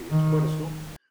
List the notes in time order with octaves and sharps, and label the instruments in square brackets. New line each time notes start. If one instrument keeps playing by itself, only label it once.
[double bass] D#3